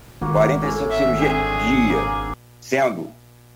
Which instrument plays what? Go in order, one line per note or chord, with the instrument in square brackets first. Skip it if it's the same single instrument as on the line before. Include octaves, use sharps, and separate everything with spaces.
[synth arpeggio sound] G#1 [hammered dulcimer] A#3 F#4
[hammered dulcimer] A2 G#4
[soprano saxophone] E5
[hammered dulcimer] C4 D4 [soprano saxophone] G#4
[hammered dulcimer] A#3